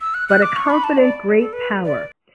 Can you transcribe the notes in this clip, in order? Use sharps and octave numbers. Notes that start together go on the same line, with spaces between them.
E6
F#6
F#6
D6
C#6
B5
A5
D5
A4
B4
D5